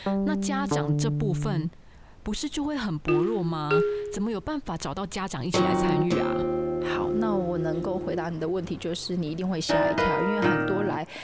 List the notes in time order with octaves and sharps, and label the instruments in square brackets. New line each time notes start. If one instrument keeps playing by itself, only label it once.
[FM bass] G3
D3
[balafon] F4
G#4
[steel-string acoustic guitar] F2 D#3 F#3 [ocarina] F4
[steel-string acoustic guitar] D#2 C4
[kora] E3 D#4 A#4 [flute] D5
[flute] A#4 [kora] B4 D#5 F5
[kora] A#2 D#3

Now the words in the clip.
那家长这部分。不是就会很薄弱吗？怎么有办法找到家长一起来参与啊？好，那我能够回答你的问题，就是你一定会吓一跳，因为很多来